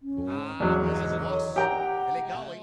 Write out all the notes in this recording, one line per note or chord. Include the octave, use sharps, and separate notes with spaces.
C#4
E2 F#3 D#5
C#5
G4 F#5 G5 A#5